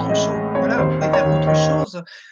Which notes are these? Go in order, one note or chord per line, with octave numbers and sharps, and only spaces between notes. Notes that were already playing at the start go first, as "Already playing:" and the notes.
Already playing: A1 A2 C4 C#5
G#3 D#5
G#3
C4 C#5
D#2 C5
D#3
C#5
D#2
D#3